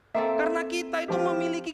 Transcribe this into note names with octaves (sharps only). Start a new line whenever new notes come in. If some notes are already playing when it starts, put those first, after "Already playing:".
A#3 C4 A4 E5
F3 G4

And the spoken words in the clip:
Karena kita itu memiliki